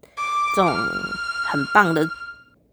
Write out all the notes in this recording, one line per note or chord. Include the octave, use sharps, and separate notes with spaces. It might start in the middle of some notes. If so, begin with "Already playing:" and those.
D6
F6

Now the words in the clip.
这种很棒的